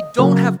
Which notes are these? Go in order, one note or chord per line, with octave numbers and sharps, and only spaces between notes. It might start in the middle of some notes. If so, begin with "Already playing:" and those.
Already playing: D#5
C#3 F#3 A#3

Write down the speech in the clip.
don't have